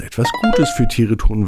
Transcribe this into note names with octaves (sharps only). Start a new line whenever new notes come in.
A#5
B5
F5
B4
F5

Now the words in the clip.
etwas Gutes für Tiere tun